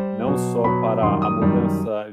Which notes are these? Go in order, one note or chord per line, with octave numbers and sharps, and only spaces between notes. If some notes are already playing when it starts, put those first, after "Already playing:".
Already playing: G3 C5
B2 F#3
B2 F#3 B5
F#2 D#3 G3 C6
D#6
F#2 D#3 G3